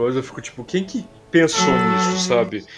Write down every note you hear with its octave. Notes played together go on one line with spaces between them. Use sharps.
F#3 A4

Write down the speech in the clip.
Wars e eu fico tipo, quem que pensou nisso, sabe?